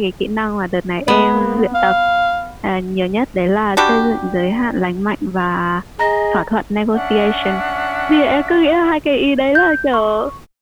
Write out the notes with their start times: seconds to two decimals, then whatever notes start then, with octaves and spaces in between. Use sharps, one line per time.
1.08 A3 B3
1.31 A#3
1.75 F5
3.77 G3 D4 F#4 G4
5.99 G#4 D#5 A#5 A#6
6.92 C#4 D4 E5 F#5
9.55 G6
9.94 C#6